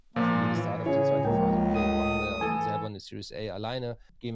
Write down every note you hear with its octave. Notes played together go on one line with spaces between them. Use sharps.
A#2 F3 A#3
A2 E3
C#3 E4 G#4 C#5
C#2 F3 A#3 A#4 G5
A3 D#6
E3 A4 G#5